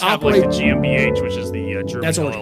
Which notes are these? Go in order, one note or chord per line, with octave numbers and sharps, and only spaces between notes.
D2 D3 F#3 D5
C5
D5
D2 D3 F#3 D5
C5
A4
F#2 F#3 B4
F#2 F#3 A4
B4
G2 E3